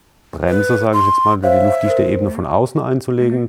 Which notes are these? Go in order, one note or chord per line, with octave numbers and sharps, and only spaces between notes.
B4
C6
C5 C#5 E5 F5
A#4 C5